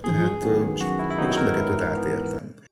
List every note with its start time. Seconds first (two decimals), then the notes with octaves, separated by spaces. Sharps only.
0.04 F#2 G#4
0.42 D#3 F#3 B3
0.80 F#2 F#4
0.99 E4
1.10 E4
1.18 D#3 F#3 B3 D#4
1.37 A#4
1.56 G#2
1.95 E3 B3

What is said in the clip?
Uh-huh. Tehát és mégis mind a kettőt átéltem.